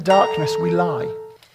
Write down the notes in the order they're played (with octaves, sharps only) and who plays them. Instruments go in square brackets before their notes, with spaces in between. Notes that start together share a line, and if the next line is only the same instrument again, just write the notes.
[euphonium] A4 [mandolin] A#5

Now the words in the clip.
darkness, we lie